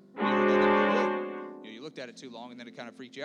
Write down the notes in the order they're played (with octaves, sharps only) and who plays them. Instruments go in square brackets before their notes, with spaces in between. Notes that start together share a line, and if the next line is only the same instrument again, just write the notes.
[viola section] G#3 D4 F#4 C5 C#5